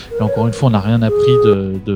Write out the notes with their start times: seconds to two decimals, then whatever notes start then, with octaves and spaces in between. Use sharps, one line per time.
0.10 A#4
0.19 B4
0.27 C#5
0.35 A#4
1.07 G#4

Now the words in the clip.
Et encore une fois, on n'a rien appris de,